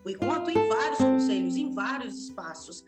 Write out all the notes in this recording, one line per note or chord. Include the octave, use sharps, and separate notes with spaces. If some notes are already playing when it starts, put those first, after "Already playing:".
F4
A4
C4